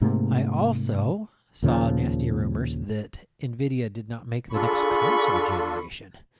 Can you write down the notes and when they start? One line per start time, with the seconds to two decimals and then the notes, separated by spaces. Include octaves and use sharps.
0.01 G#2 C3 A3 A#3
1.62 D#2 A#2 C#3 F3
4.54 D4 F4 G#4 A4 B5 C#6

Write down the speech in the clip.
I also saw nasty rumors that NVIDIA did not make the next console generation.